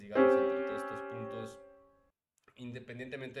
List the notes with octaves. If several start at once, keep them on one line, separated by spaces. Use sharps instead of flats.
C4 C#4 G4